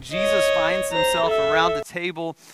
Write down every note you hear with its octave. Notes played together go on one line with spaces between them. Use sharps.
C#5 D#5
C5 A#5
A4 E5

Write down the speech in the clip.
Jesus finds himself around the table